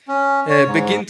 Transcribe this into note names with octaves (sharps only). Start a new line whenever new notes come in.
C#4
C#5
G#2